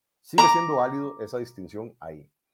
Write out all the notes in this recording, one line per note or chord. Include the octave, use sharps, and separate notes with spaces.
A#5 D6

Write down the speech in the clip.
Sigue siendo válido esa distinción ahí.